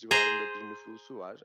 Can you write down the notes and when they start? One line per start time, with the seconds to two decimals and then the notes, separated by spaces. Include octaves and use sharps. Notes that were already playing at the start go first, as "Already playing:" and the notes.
0.11 G#4 C5 A#5